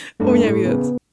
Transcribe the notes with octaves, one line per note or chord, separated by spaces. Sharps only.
G2 A3
A2
C#3 B3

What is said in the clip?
Un viņai bija tāds,